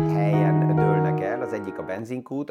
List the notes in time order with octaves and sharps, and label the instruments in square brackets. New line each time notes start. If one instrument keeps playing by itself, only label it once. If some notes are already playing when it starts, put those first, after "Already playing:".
Already playing: [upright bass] D#3 [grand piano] E4 G#4
[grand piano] D#4 F#4
F#4 A#4